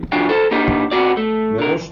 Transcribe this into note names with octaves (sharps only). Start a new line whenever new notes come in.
E3 F#3 D4 F4 G4
A4 C5
A#3 B3 D4 D#4 G4 B4
C3 B3 F#4 D5
A3
D3 A#4